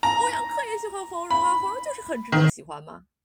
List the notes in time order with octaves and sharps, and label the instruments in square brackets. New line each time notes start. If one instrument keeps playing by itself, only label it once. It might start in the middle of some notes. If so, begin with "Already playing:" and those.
[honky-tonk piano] A#5
B5
D#3